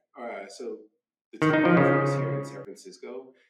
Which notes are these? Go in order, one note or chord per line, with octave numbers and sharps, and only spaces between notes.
D#3
D#4
F3
C#3